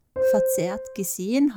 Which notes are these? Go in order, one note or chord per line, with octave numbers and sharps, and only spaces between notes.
C5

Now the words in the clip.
verzerrt gesehen